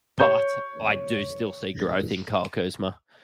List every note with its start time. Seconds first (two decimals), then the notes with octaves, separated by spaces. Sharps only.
0.19 C#5 C#6 G6 G7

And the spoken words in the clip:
but I do still see growth in Kyle Kuzma.